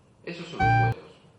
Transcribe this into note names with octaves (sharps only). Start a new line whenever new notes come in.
A#1 D3 G5